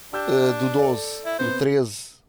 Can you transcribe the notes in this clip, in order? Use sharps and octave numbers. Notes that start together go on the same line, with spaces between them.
D4 G4 E6 G6
A4 D5
E4
C3 B3 C5